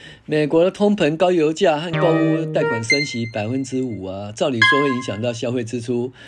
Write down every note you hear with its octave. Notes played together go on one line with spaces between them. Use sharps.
D#3 G4 D5 D#5
A#4
C7
C6 G#6